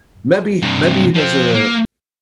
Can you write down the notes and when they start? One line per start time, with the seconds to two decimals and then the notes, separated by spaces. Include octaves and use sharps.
0.62 G2 C3
1.15 F3 C4
1.55 A#3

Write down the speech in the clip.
maybe maybe there's a